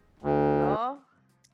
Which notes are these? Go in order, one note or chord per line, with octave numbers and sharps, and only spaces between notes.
D2